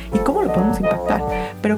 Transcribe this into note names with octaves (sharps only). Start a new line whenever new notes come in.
F2 A4
D3 F#3 D#5
F2 D#5
D#5
D3 F#3
D5